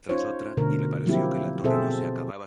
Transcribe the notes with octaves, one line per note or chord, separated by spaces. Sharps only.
C#4 D#4 F4 C5 C#5
B2 D3 A3 A#4
F3 F#3 A#3 C4 E4 G4
B2 C4 G#4 A4 C5 E5